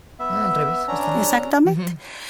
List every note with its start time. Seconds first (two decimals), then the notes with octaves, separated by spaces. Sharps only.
0.19 B3 E5
0.88 C#4 D4 A#5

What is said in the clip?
Ah, al revés, justamente. Exactamente.